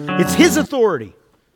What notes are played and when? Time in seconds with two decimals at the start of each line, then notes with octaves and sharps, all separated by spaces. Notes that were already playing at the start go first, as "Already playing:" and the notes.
Already playing: D3
0.09 F#3 D4
0.25 F2
0.42 G#3